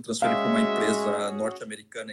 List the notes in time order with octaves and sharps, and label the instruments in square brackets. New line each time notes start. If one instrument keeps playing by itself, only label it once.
[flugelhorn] G#3 [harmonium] C#4 F#4 G#4 [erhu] E5 [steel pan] F5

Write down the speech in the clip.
transferi para uma empresa norte-americana